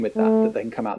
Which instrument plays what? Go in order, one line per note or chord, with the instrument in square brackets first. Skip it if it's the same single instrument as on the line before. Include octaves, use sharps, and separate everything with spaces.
[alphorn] A3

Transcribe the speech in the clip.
with that that they can come out